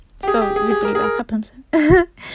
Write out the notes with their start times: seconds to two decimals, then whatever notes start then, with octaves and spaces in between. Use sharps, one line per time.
0.23 G4
0.28 G#4
0.41 G4
0.56 G#4
0.71 G#4
0.85 A#4
0.95 G#4
1.04 A#4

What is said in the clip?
z toho vyplývá, chápem se.